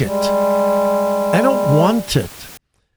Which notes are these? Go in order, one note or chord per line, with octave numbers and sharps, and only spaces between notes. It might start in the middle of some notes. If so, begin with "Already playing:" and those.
G3 G#3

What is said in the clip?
it. I don't want it.